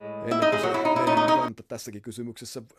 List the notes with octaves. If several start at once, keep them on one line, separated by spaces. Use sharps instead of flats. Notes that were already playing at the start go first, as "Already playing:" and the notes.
Already playing: A2 G#3
E4 E5
D#4 D#5
G#3 G#4
F#3 F#4
E4
D#4
E4
B2 A3 C#4 D#4
D#4
D#4